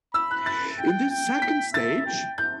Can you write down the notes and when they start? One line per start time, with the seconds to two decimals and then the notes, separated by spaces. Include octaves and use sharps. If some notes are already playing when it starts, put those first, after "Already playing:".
0.14 B5 E6
0.31 F#6
0.46 A6
0.79 G5
1.10 G5
1.42 B6
1.74 E5 A6
2.06 G5
2.38 G6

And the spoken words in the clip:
In this second stage,